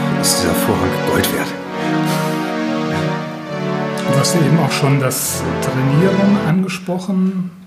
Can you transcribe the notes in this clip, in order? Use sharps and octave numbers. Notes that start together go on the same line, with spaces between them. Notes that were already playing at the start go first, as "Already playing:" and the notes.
Already playing: D3 F#3 A#3 C#4
C#5
B4
D#3 F#3 A#3 D#4
C#5
D5
D3 F#3 A3 D5
C#5
F2 C3 E3 A3 C#5
C5
B4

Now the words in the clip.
ist dieser Vorhang Gold wert. Du hast ja eben auch schon das Trainieren angesprochen.